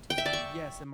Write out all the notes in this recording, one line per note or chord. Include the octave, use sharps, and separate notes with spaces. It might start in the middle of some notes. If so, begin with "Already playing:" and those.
G5
E5
D5
C#6